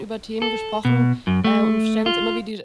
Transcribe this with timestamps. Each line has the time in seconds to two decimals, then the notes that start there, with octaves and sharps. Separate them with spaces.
0.42 A4
0.85 B2
1.27 F#2
1.44 A3
2.06 F4